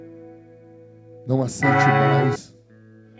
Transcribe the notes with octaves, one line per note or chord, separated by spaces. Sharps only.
A2 C#3 F#5 B6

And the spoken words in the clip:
Não aceite mais